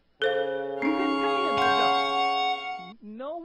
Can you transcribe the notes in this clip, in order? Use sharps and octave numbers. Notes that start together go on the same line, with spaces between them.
C#3 A4 C5 F5
C#4 D#4 F5 C#6
F#5 C6 G6